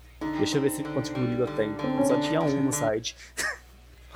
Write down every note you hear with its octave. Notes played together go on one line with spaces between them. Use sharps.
D3 D#4
C4
D3
G3
D3
D3 C4
C#4
D3 D4
D3
D3